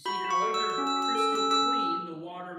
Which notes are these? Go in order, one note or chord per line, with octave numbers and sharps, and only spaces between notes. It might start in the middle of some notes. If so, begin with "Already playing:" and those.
F#4 B5
F#4
C#6
A4
E6
F#4
E6
C#4
E6
C#4
E6
A4 E6
C#4 E6
C#4 E6